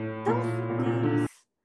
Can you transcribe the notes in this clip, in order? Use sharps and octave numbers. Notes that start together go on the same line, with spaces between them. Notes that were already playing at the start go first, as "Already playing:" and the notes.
Already playing: A2
A#2
A#2
C3
A#2
D3